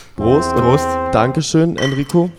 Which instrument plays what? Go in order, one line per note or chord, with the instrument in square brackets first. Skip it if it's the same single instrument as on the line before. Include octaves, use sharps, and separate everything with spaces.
[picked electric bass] E2 [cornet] C4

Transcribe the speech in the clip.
Prost und Prost. Dankeschön, Enrico.